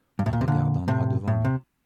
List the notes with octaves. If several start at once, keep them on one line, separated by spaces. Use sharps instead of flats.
G2
A2
A#2
C3
A#2 D3
A2 C3
A2
C3